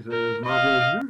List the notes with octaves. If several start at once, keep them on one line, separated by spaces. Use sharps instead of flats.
A#4
D#5 F5